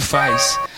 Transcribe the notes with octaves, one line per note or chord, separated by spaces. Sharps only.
D#5
G5
C#5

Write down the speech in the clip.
faz,